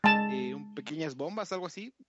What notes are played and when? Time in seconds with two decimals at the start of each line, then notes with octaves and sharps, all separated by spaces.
0.04 G#3 A5